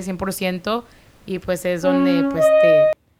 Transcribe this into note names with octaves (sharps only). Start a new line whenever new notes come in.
C#4
D#5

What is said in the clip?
de 100% y pues es donde pues te,